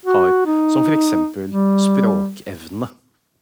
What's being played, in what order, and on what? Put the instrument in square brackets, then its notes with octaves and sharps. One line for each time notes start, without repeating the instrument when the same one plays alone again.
[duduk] F#4
D#4
G3